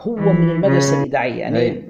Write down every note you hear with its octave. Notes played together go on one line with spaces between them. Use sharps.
E3
C#3